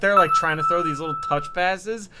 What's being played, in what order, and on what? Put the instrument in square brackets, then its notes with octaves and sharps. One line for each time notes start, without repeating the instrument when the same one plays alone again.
[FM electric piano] E6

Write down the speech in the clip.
there like trying to throw these little touch passes